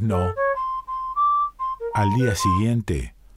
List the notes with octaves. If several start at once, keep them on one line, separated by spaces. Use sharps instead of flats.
A4
C#5
C6
C6
D6
C6
A#4
A#5
B4
C6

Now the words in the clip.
no, al día siguiente,